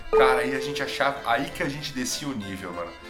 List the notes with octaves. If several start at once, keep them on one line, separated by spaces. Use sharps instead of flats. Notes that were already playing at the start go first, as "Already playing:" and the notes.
A4 A5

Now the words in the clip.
Cara, aí a gente achava. Aí que a gente descia o nível, mano.